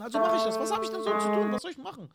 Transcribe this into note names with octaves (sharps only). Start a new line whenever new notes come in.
A3
G#3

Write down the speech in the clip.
Also mache ich das. Was habe ich denn so zu tun? Was soll ich machen?